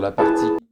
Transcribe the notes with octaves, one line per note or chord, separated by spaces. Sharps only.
E4 G#4 B4 A5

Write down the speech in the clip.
la partie,